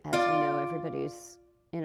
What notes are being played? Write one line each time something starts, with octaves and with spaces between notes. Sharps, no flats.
F4 D5